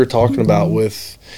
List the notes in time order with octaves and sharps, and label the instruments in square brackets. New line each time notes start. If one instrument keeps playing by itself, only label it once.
[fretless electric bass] A2
C#4
F3
E3